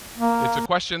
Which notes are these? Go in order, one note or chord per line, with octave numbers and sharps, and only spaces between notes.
A#3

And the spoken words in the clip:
It's a question